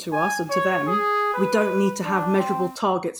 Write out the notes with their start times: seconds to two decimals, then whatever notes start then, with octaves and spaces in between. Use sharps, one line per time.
0.13 G#5
0.50 C#5
0.87 G#4
1.34 B4
2.05 D4
2.38 C4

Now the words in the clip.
to us and to them, we don't need to have measurable targets